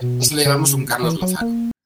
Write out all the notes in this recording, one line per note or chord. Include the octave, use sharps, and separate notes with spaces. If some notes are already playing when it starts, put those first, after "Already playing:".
Already playing: B2
C#3
E3
F#3
A#3